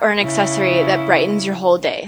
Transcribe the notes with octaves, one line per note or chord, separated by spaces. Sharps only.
C#3 E4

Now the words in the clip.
or an accessory that brightens your whole day.